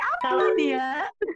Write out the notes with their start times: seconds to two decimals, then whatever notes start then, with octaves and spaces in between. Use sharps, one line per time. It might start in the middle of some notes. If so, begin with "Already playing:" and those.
0.21 B5
0.31 F#4
0.40 A4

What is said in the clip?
apa Kalau nih ya?